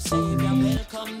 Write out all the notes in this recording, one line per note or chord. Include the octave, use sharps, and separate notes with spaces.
E3 D5
C3
C4